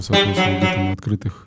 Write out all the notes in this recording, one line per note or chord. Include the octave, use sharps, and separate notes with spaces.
G3
F#3
F#3